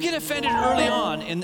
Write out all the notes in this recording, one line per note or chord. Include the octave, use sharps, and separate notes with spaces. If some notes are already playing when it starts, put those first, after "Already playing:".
Already playing: D#3
A#3
A#5
A5
F#5
F5
A3 D#4 D#5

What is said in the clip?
get offended early on in,